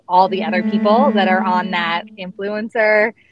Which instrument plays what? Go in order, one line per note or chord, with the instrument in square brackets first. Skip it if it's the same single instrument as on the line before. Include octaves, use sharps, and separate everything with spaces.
[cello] G#3 A3